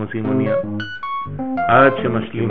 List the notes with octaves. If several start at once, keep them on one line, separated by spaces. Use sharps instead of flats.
C3
C#5
G#2
F#6
C#6
G1
C4
F5
C5
A3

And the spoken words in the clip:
עושים אונייה. עד שמשלים